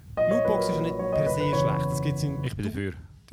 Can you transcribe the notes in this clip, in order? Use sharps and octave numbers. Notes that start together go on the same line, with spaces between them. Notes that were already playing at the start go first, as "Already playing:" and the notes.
A#1 D#5
C#5
A#2 F#3 B4
A#4
A#1
C#5
A#2 F#3 C#5
D#5
F#1 B4
B4
E2 C#3 E3 C#5
C#5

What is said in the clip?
Lootbox ist ja nicht per se schlecht. Das gibt's in, Ich bin dafür.